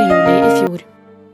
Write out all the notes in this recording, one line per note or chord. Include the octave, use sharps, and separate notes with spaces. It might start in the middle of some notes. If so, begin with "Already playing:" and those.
Already playing: C#4 F5
D#5
C#3 A#4
A#4